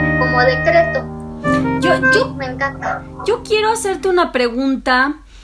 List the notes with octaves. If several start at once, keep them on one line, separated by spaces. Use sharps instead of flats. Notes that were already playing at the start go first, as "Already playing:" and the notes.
Already playing: D#2 D#3 A#3 D4 D#5
F2 C3 D#3 D5
A#4
C5
C5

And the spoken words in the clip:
como decreto. Yo, yo, me encanta. Yo quiero hacerte una pregunta